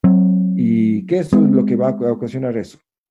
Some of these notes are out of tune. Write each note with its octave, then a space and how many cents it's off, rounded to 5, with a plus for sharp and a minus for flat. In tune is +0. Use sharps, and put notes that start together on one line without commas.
F#3 +0 C4 +20
G#3 -15 B3 +45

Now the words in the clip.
¿Y qué es lo que va a ocasionar eso?